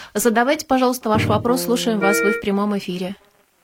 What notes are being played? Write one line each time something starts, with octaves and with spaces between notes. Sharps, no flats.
G2 A#2 D#3
F3
E3 A#4